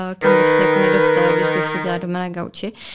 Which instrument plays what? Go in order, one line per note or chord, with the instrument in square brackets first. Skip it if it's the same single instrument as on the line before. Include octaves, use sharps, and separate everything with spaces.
[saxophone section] D#3 [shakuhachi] B4